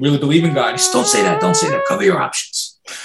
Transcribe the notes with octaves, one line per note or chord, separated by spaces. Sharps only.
F#4
G#4
A4
C#5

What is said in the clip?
really believe in God. He says, don't say that, don't say that. Cover your options.